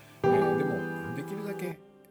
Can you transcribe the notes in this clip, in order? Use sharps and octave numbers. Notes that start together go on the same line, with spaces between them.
E3 G3 B3 G4
G#4
G4